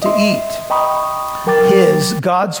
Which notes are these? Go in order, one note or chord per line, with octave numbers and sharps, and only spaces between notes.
D#5 E5 C6
D#5 G5 A#5 B5 C#6 D#6
F#3 A#4 G5 D6 A6